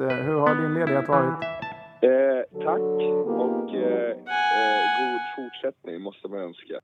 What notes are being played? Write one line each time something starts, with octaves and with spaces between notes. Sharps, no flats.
B4
B3
E4
E3
E5
A5
D3 F#3 F#4 A4
A#3 B3 D#4 F4 G4 G#4
F#3 G#3 B3 C4 D#4 G4
F#5 G#5